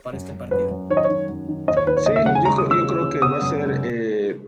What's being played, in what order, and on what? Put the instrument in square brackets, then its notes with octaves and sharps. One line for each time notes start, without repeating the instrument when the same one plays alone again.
[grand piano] F#2
F#2
[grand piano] F#2 [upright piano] B4
[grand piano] F#2
[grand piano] D#3 [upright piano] C#5
[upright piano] D#5
[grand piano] D#3 [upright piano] C#5
[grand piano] F#2
D#3
[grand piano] D#2 [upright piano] D#5
[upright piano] C#5
[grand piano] D#2 [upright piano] B4
[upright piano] C#5
[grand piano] C#3 [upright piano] D#5
[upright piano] E5
[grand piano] C#3 [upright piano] F#5
[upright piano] G#5
[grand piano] G#3 [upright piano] A#5
[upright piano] D#6
[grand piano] G#3
[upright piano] E6
[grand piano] C#3
C#3
[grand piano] B3 [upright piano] D#6
[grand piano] F#2
G#3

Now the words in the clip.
para este partido. Sí, yo, yo creo que va a ser eh,